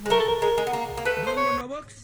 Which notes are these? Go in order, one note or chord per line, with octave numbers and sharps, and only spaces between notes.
G#3
A3 A#4
A4
A#4
G#3 A#4
G#3
B3
A#3
A#3
A3 B4
B4
C5
C#5